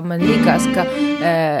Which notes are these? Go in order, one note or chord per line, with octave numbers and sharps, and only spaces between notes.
D#2 G#3 B3 D4
C4
D4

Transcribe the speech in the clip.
Man liekas, ka e,